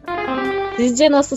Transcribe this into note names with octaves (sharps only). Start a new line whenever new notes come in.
F4
G#4
C4
G4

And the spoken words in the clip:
Sizce nasıl?